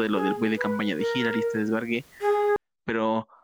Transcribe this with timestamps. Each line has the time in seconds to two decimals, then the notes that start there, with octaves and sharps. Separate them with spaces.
0.14 G#4
0.56 B4
0.98 A#4
2.21 G#4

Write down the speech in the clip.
de lo del güey de campaña de Hillary, este desbargue, pero,